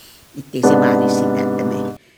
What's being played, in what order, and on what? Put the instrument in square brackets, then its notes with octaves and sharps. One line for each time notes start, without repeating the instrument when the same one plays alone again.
[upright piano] G#2 C3 B3 D4